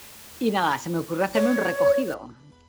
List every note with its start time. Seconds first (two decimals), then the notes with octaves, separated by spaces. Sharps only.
1.35 C#5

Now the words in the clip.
y nada, se me ocurrió hacerme un recogido.